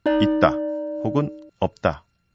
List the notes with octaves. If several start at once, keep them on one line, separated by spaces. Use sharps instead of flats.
D#4 D5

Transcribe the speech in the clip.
있다 혹은 없다